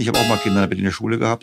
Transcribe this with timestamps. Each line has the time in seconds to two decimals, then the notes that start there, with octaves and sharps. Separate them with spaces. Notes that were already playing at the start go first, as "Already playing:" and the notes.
0.14 G#4 E5 F5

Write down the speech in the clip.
Ich habe auch mal Kinder in der Berliner Schule gehabt.